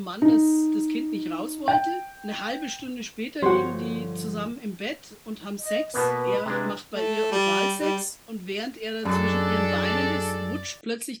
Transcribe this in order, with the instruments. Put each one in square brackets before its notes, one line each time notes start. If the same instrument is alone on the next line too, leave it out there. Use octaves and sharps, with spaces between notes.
[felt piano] D#4
G5
[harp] G1 F3 [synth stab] G3 F#4 [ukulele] C5 C#5 F#5
[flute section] D#5
[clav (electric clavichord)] B2 A#3 B3 [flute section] B4
[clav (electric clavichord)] C3 G#3 D4
[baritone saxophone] A3
G3
G3
[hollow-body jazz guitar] F#2 [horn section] G#3 D4 A4 [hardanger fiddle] D5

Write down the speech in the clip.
Mann, dass das Kind nicht raus wollte. Eine halbe Stunde später liegen die zusammen im Bett und haben Sex. Er macht bei ihr Oralsex und während er da zwischen ihren Beinen ist, rutscht plötzlich